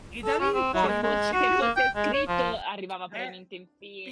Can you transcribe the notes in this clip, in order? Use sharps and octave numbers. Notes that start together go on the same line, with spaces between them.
A4
C#4
C4
F#3
G#3
G#3
F#4
A#3
G5
G#3
C#5
F3